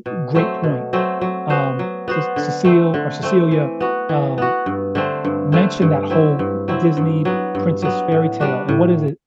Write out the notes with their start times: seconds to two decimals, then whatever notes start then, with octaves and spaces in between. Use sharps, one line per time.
0.06 B2
0.35 F#3 A3 C4
0.63 B2
0.93 F#3 A3 C4
1.21 F#3
1.50 B3 F#4 C5
1.79 F#3
2.08 B3 F#4 C5
2.36 D3
2.65 A3 C4
2.94 D3
3.23 A3 C4
3.51 E3
3.80 B3 F#4
4.09 E3
4.38 B3 F#4
4.66 G2
4.95 D3 A3 C4
5.25 G2
5.52 D3 A3 C4
5.82 G2
6.10 F#3 C4 E4
6.39 G2
6.68 F#3 C4 E4
6.97 G2
7.25 F#3 B3
7.55 G2
7.82 F#3 B3
8.12 A2
8.40 G3 D4 F#4
8.69 A2